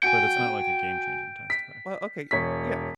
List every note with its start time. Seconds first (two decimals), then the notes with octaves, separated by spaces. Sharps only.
0.03 F#4 G5 G#5
1.50 B6
2.31 E1 C#5 B6